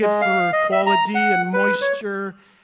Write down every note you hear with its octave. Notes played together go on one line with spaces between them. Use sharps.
G#3
F5
D#5
E5
A#5
F#5
B4
C#5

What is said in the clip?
it for quality and moisture.